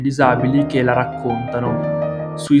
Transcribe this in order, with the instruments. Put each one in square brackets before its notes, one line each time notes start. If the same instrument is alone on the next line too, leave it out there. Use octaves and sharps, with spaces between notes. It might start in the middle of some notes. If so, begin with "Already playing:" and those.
[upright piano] D2 C3 D#3 [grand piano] F5
[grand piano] D#5
D#5
D#5
F5
F5
G5
D#5
[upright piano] F2 D#3 A#3 [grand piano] D5
[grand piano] D5
D#5
D#5